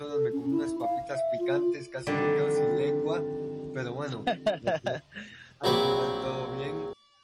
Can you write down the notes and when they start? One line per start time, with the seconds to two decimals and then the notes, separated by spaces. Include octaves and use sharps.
0.10 A4
0.32 C#4
0.51 E4
0.81 F5
1.12 E5
1.39 F4
2.07 F2 D3 D#3 G3
5.64 A#1 F#3 C4 B5 C#6 D6